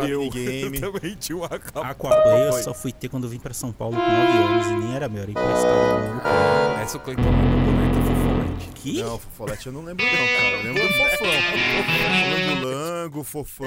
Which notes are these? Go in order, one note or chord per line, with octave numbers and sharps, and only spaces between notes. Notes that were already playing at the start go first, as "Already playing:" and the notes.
D#5
E4 F4
B1 B4 D#5
D2 A#4 B4 F6
F1 B2
B3
D5
F3
B2 G#3
E3 G#3
F#3